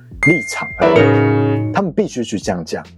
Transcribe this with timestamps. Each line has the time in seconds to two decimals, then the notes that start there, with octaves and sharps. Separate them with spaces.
0.23 C7
0.82 F#3 E4 B4 C#5 D5 E5
0.96 A2 C#3 F#3 D#4 A#4 C#7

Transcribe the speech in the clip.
立场而已。他们必须去这样讲。